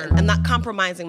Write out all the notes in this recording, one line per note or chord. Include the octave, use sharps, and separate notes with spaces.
E2 E3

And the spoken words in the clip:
and I'm not compromising